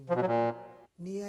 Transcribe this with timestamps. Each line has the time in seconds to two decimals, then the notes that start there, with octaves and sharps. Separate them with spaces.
0.10 F3
0.15 B2
0.21 F#3
0.27 A#2